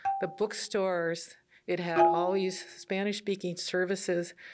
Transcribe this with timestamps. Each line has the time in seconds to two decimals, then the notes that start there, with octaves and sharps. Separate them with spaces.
0.05 G5
1.96 F4 E5 G#5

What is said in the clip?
the bookstores. It had all these Spanish speaking services.